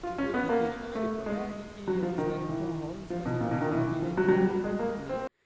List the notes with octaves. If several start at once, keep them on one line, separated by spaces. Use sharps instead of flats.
F4
C#4
B3
A#3
A3
G#3
F#3
F3
D#3
E3
F3
B2
A#2
B2
D#3
E3
F3
F#3
F#3
G3
G#3
A#3
C4